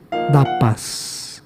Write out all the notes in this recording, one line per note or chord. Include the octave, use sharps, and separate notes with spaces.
F3 A#3 D#4 F5
F#5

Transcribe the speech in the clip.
da paz.